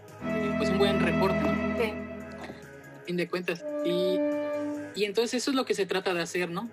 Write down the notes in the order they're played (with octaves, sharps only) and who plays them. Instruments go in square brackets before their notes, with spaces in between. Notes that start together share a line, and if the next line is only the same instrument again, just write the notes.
[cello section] E2 G#3 E5
[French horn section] D4 D5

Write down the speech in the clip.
eh, pues un buen reporte, ¿no? Sí. A fin de cuentas. Y y entonces eso es lo que se trata de hacer, ¿no?